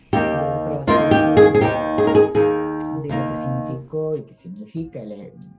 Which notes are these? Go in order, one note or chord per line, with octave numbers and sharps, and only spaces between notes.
D#2 D#3 A#3 G4
D#2 D#3 A#3 F4
G4
G#4
G#4
D#2 D#3 A#3 G4
G#4
A#4
G#4
D#2 D#3 A#3 G#4
D#2 D#3 A#3